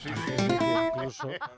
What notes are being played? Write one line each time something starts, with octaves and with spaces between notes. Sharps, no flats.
E3
D4
G3
F4
E4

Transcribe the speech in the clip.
antes de que incluso